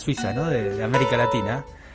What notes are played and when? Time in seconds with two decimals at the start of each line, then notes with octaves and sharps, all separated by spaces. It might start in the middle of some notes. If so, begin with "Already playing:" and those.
0.17 A#3 F#4
0.35 B4
0.60 G4
0.94 A4 B4 C#5 A#5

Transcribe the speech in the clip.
Suiza ¿no? de, de América Latina,